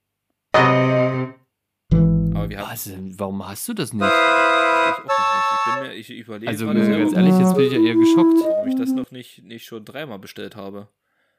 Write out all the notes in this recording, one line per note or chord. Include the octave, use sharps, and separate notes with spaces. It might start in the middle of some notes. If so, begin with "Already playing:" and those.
C3 F#3 G#3 B3 D#5
G#1 E3
E4 B4 C5 F5 D#6
C#5 A5 E6
G#3
D#4
F#3
G#4
E4
E4
D#5
C4
C4